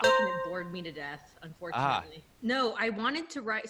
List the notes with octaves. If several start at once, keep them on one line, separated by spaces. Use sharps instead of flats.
C5 A#5